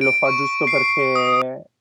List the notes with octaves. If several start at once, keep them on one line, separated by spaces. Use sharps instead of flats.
D7
C#6
C7
D#6